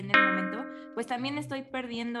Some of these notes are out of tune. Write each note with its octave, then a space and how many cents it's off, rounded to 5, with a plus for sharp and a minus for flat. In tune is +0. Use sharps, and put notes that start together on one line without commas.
C4 +25 D#4 -25